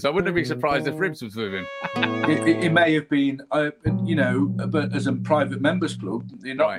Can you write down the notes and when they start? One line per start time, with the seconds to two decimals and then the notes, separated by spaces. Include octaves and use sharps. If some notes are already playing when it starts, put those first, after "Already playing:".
0.19 F3
0.37 B2
0.71 D#3
1.47 C#5
1.96 A2 B3
3.86 A#2 F#3 G3